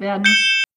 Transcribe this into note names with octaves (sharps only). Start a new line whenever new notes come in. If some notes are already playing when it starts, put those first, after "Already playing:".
G6 C#7 E7 G7